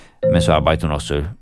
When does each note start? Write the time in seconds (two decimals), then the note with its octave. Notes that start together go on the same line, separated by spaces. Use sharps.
0.23 A2 E3 A3 C5